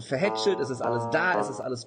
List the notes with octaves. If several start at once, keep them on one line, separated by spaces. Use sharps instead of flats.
A2
A#2
G#2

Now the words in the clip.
verhätschelt, es ist alles da, es ist alles